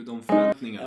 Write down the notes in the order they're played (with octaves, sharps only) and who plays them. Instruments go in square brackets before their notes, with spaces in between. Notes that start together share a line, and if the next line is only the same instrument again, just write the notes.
[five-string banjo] G#3 D#4